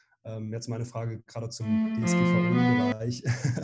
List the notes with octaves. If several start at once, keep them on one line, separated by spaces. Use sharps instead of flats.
A3
F3
B3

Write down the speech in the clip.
Ähm, jetzt meine Frage gerade zum DSGVO-Bereich.